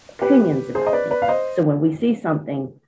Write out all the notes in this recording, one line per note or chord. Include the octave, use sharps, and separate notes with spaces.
G4 B4
G#4 C5
D#5
B4 D5
B4 D5
F5
C5 D#5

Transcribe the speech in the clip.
opinions about things so when we see something